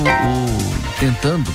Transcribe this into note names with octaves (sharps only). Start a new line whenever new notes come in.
C5 E5 G5 A#5